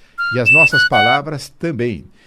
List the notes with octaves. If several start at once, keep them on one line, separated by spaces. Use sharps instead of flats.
F6
E7
F#6
F#5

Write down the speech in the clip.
E as nossas palavras também.